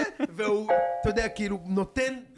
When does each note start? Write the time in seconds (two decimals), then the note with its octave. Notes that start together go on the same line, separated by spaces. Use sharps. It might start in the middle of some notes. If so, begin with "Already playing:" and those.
0.69 C5 D5 F5 G5 G#5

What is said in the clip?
והוא... אתה יודע, כאילו, נותן,